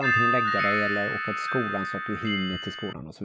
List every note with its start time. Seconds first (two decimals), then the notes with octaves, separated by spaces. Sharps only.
0.01 D#6 G6 A6 C7 E7
0.45 F#6 A#6
0.57 E6 C7 C#7 D#7
1.48 G6
2.25 C7 F#7